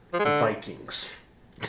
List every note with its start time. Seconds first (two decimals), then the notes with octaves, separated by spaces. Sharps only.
0.14 F3
0.19 G#3
0.25 D3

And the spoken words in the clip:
the Vikings,